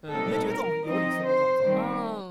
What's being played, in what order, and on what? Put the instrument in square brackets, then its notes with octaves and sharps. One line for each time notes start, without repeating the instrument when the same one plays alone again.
[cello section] A#2 G3 C4 D#4 A4
A#4
F3 C4 D#4 D#5
C5
D#3 G3 C4